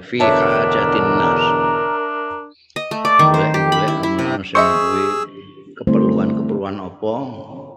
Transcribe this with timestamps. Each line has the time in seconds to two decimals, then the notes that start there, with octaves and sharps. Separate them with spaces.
0.20 E2 B2 D3 D4 A#4 C#5 E5 A5
2.76 D#5
2.91 A3
3.05 D5
3.19 D#3
3.34 C5
3.54 G4
3.72 B5
3.88 E4
4.03 E4
4.19 C3
4.55 G#4 C5 D#5 E5 C#6 E6
5.87 D3 G3 A3 C4 E4 C5